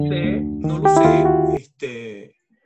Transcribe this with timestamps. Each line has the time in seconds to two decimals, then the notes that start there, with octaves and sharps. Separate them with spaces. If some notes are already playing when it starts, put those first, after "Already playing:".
Already playing: F2 D3
0.24 D2
0.64 D#3
0.85 G4
0.97 E4
1.04 D#2 F4
1.25 F#4